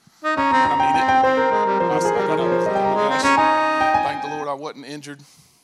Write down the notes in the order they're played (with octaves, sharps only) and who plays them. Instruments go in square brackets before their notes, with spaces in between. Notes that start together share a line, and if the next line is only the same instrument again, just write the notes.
[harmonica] D#4
[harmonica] C#4 [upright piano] A#5
[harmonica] C4 [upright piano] A#5
[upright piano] A#5
G5
[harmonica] C4 [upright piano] G5
[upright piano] G5
[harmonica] C4 [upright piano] C5
[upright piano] A#4
[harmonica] G#3 [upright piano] A#4
[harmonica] G3
[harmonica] F3 [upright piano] C5
[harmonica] D#3
[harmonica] F3 [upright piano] A#4
[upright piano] G#4
[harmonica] G3 [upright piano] A#4
[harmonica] D#3
[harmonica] F3 [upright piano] A#4
[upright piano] C#5
C5
[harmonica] G3 [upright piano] D#5
[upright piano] G5
A#5
[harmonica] G#3
C4
[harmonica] C#4 [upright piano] A#5
[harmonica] D#4 [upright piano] G#5
[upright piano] G5
G#5